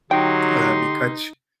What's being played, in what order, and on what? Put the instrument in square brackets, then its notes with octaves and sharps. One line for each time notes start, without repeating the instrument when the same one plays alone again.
[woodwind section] D3 G4 C6 [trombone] F#3 [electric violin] D#4 [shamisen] G5